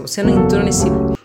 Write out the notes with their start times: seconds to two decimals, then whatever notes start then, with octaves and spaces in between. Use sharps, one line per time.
0.23 F#1 E2 B2 F#3 A#3 A#4
0.37 A4
0.51 F#4
0.79 C#2 C#3 F#3 A3 C#4 G4